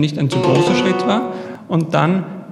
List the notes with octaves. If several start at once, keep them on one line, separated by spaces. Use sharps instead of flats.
F#3
F3
F3
B3
F#3